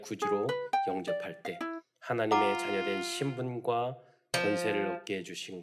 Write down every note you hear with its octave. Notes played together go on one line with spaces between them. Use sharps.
G#4
B4
G5
D5
F5
E4
F4 F#5 A#5 D6
F3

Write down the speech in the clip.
구주로 영접할 때 하나님의 자녀된 신분과 권세를 얻게 해주신